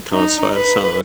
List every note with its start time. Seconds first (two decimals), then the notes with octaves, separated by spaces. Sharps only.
0.12 D#4
0.54 B4